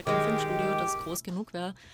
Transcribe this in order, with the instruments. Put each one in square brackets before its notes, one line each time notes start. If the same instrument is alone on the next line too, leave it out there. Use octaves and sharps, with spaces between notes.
[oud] D#3 G#3 [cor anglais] G4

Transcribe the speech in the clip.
kein Filmstudio, das groß genug wäre,